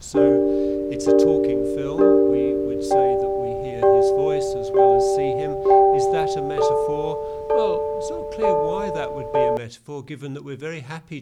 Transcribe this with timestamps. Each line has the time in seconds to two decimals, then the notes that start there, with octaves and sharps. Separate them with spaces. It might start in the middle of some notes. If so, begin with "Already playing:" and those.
0.14 D4 G4 A#4 D5
1.06 D4 G4 A#4 D5
1.98 D4 G4 A#4 D5
2.91 G4 D5 G5
3.82 G4 D5 G5
4.74 G4 D5 G5
5.66 G4 D5 G5
6.58 A4 D5 A5
7.50 A4 D5 A5
8.42 A4 D5 A5
9.34 A4 D5 A5